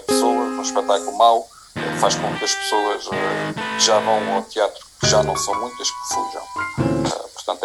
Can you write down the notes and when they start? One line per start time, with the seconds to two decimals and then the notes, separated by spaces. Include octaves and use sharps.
0.09 C4 G#4
1.76 D#2 F3
2.35 G4
3.12 D#3 G#3
3.57 A3 B4
5.03 D2 G4 D#5 F#6 G#6 D7
5.35 C#6
5.50 B5 C#6
6.11 G5 B5
6.56 C6 F6 C7
6.78 D2 A#2 E3 C4 C#4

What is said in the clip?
pessoas, um espetáculo mau faz com que as pessoas que já vão ao teatro, que já não são muitas, que fujam. portanto,